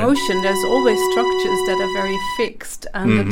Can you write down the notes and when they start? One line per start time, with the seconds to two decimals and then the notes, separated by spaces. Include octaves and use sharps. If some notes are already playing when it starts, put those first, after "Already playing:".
0.15 F#4 B5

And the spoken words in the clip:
motion there's always structures that are very fixed and that Mhm.